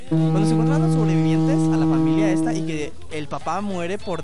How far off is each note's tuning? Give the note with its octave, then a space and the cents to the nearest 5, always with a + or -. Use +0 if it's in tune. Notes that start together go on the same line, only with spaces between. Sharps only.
D#3 +45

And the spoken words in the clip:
cuando se encuentran los sobrevivientes, a la familia esta, y que el papá muere por